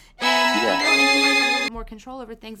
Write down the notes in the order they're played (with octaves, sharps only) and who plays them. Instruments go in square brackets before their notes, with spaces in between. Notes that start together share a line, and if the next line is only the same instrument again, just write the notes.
[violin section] E5 F#5 G#5 A#5 B5 E6
C#4 G#4 G#5 D#6 A6 C7